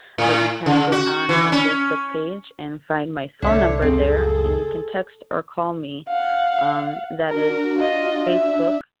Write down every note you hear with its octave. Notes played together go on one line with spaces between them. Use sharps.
A2
C#3
F#4
E3
C#4
C2 D3 D4 C#5 E5
F#1 C#2 F3 C4 G#4 A4
F5 F#5
D4 F#4 A#4
F4 D#5
D4 E5